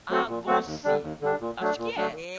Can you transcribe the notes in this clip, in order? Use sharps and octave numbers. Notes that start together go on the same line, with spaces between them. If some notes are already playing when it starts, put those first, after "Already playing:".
F#3 A3 C4 F#4
A#2
F#3 A3 C4 F#4
D#2
D3 G3 D4
D#2
D3 G3 D4
A#2
F#3 A3 D4
A#2
F#3 A3 D4